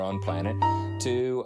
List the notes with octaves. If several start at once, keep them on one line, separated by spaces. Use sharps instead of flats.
G2
D4
G2
E4 A#5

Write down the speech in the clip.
own planet, to